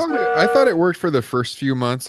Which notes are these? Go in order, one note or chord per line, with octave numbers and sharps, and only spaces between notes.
A#4 D5 F#5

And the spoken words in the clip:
thought, it, I thought it worked for the first few months.